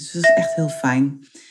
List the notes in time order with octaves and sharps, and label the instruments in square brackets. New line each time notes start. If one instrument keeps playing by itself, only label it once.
[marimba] E5 A#6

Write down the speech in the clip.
Dus dat is echt heel fijn.